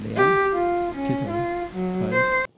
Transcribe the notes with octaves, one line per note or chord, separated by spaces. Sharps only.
G4
F4
C#4
F4
F#3
C5